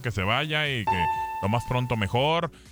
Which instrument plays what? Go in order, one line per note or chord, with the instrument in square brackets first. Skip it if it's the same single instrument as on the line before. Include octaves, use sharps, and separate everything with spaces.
[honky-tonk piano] A5